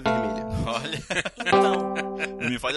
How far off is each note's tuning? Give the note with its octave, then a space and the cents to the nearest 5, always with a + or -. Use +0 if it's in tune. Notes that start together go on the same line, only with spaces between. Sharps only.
A3 +0 B4 +0 F5 +0
G3 -5 C4 -35 G4 +0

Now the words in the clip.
vermelha? Olha, Então, não me faz